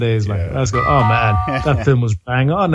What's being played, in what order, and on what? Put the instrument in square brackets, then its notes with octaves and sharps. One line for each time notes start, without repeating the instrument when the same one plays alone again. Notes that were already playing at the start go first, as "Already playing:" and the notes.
[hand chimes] D6 D#6 B6
F#5 A#5 D6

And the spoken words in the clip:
days. Like I was going, oh man, that film was bang on.